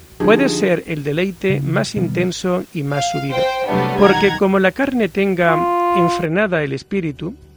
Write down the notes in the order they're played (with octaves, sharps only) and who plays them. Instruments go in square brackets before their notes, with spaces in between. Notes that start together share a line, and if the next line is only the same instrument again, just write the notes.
[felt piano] D3 F3 D#4 G4 G#4
[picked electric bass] C#3
B2 D#3 G3 B3
[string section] F5
C5 G5
C3 F#3 G3 A3 B3 D4
B1 D#3 F#5 A#5 G#6
[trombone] F4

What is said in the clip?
puede ser el deleite más intenso y más subido, porque como la carne tenga enfrenada el espíritu,